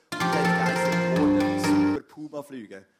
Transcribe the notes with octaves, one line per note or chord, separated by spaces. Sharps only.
F4
F3 G4
A#4
F3 A4
F3 C5
A#4
C5
F3
G2
G3
G2 A#4